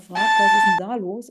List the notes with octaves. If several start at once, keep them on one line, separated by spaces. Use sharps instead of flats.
A5